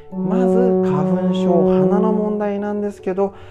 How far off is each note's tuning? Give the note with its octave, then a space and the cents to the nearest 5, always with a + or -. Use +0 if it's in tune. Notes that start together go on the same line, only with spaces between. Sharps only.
F#3 +10